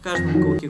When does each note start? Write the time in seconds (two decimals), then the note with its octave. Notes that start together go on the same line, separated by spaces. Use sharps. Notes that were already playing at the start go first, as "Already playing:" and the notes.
0.14 F2 A#6
0.34 D#3 F#3